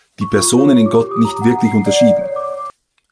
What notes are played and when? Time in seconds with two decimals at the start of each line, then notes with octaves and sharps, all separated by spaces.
0.21 C#6
0.35 F4
0.57 C#5
0.86 D6
1.00 G4
1.11 D#6
1.25 A#5
1.42 F#5
1.65 C7
1.86 D5
2.21 C#5
2.36 D6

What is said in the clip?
die Personen in Gott nicht wirklich unterschieden.